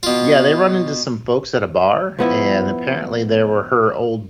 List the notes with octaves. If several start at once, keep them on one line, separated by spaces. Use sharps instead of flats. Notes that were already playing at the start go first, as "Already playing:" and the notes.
B2 F4
F3 B3 E4